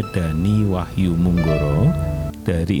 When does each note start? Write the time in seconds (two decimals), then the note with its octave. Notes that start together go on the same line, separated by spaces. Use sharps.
0.03 A3 E6
0.27 A1
0.51 E3
0.75 A1
0.99 A1
1.23 A1
1.37 D5
1.47 E2 E5
1.72 D3
1.96 E2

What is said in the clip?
Dani Wahyu Munggoro dari